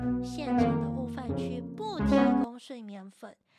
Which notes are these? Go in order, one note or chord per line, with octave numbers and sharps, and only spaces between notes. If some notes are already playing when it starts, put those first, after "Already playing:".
Already playing: B1 B2 B3
B3
F2 D#3 A#3
F2 C#3
C#2 C#3 G#3
C#4
B3